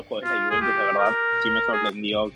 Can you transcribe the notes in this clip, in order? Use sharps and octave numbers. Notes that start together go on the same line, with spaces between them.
F4
G#4
G4
A#4
G#4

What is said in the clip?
juego de la Juventus, la verdad. Sí me sorprendió